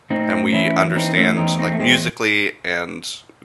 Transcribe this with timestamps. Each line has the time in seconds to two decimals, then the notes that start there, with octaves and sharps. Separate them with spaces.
0.10 A2 C4 D#4
0.53 E3 C#4 E4
0.95 E3 C4 D#4
1.16 A3 C#4
1.37 E2 C4 D#4
1.59 C4 D#4
1.72 A3
1.80 E2 G#3 C4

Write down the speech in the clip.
and we understand like musically and